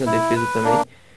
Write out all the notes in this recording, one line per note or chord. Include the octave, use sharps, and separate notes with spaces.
E4
B4
A#3 D4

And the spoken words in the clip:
na defesa também.